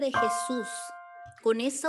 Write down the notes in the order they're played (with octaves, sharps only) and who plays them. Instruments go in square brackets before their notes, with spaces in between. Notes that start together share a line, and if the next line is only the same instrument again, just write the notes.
[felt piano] F5 C6 D6 G6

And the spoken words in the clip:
de Jesús, con esa